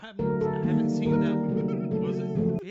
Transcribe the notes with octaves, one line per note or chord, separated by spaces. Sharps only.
D3 F#3 A3 A#4
A4
D#3 G3 A#3
D#3 G3 A#3 A#4
C#3 F#3 A3
C#3 F#3 A3 A4
C#3 F3 A3